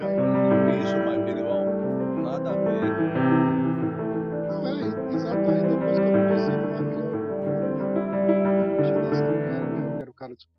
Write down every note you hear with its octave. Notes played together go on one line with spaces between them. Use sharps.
G3
C3
G3
A2
E4
G3
G3
A2
D4
G3
A3
C3
C4
E3
C4
G3
A3
A2
E3
C3
E3
C3
E3
A2
A3
E3
D4
G3
A3
A2
C4
E3
G3
E3
C4
G3
G3
A2
A3
D3
A3
D3
A3
A2
G3
D3
C4
G3
E4
G3
E4
G3
G3
D3
A3
D3
E3
C3
A3
D3